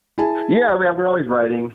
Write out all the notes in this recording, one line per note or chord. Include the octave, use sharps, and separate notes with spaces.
E4 G#4 G#5 A5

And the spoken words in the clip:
Yeah, I mean, we're always writing.